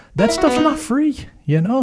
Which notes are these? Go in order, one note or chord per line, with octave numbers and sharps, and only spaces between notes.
A#4
E4
F#4
B3
D#4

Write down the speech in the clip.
That stuff's not free, you know?